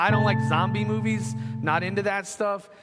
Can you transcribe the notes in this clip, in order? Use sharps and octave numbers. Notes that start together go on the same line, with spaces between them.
A2 C3 A3 A5 A6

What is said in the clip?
I don't like zombie movies, not into that stuff.